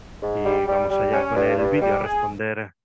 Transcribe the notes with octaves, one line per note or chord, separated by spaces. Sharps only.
G#2
G3
G3
G3
C#4
G2
G2
G3
G#4